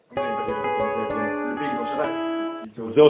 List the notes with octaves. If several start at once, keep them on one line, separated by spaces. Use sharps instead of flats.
G#4 C#5
B4
G#4
C#5
D4 D5
G#4
E4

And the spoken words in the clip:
Le B Shabbat.